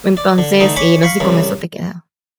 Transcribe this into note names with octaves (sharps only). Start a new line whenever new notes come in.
D5
D3
D3 E3 A3 D#4
C#5 G#5 B5 C#6 D6
F5 B5 C#6
C2 C#3 E3